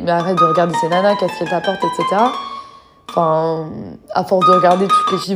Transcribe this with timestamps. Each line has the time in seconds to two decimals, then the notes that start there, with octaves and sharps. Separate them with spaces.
0.20 D6
0.37 D#6
0.55 D6
0.74 A#5
0.92 C6
1.09 B5
1.28 A5
1.46 G#5
1.64 G5
1.82 B5
2.00 C6
2.18 C#6
2.26 D6
2.34 C#6
3.09 D6
4.41 D#6
4.53 D6
4.71 D6
4.89 D#6
5.07 D6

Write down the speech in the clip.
mais arrête de regarder ces nanas, qu'est-ce qu'elles t'apportent, etc. Enfin, à force de regarder toutes les filles